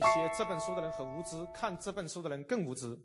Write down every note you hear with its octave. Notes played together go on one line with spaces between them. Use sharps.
E5 A5 C#6 C7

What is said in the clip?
写这本书的人很无知，看这本书的人更无知。